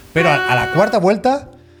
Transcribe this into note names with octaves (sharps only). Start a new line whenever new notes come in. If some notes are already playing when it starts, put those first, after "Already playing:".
F#4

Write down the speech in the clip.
Pero a, a la cuarta vuelta